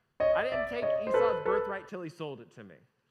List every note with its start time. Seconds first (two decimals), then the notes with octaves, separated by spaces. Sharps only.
0.20 C#5 D#5
0.52 D5 E5
0.82 C#5 D#5
1.07 C5
1.14 A4 B4
1.46 A4 B4